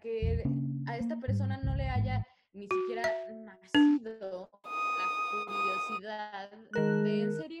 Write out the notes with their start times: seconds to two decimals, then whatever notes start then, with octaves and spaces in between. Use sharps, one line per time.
0.22 A#1 E2
0.45 C#3 A#3 C#4 D4
1.00 A#3
1.28 G#2 G3
1.63 G#1 C#2
1.95 A1 G#2
2.71 F#4
3.04 E5
3.75 D4
4.68 D#6
5.49 D#6
6.73 D#3 G#3 A#4 F#6